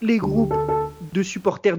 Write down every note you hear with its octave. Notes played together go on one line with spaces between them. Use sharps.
D2 D3 G4
G4
A4
A4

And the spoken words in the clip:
les groupes de supporters